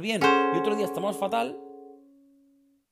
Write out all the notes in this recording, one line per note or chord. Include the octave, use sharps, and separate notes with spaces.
C#4 G#4 A4 C5 F#5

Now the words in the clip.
bien y otro día estamos fatal.